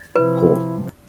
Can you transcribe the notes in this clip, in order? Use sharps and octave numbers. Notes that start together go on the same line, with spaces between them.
C3 F3 E4 B4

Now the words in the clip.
こう、